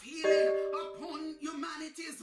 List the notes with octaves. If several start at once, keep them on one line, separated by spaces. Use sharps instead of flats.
G4 D5 D#5